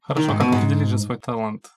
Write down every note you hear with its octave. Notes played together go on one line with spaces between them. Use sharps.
D#3
G#2
B2
G#2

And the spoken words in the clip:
Хорошо, как определить же свой талант?